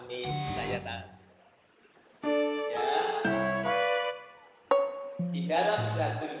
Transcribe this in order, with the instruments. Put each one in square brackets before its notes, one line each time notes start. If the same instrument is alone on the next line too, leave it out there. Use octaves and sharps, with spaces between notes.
[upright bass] D3 F3 [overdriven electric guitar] G3 F#5
[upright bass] G1 G#2
F#2
[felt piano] D4 [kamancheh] A4 D5
[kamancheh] G#4 A4 [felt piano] G#5 E6
[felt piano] C2 G6 E7 [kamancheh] E4 C#5
[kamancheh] B4 D5 [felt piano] F5 C#6
[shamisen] C#5
[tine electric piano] F3
G#5
A2